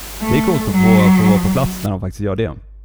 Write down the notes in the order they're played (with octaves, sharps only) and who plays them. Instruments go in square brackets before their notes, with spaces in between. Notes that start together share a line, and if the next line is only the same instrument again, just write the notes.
[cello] A3
F#3